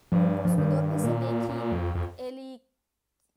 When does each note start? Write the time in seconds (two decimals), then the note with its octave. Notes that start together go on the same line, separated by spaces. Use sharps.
0.12 G2 F3
0.45 F3
0.57 G2 D#3
1.04 A#2
1.49 A#2
1.72 F2
1.95 F2